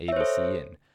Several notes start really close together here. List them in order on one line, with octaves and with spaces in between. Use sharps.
E5 C#5 C5 A4